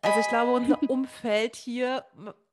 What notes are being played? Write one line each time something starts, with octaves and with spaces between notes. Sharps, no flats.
D#5 G#5 B5